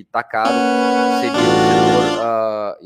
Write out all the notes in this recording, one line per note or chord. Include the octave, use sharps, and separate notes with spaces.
A#3 C#4 B4 F#5
A1 G3 D4 F4 F#4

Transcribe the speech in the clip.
está caro seria o setor uh,